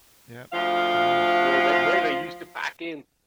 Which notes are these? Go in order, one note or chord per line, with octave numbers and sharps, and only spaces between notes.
D2 F3 F5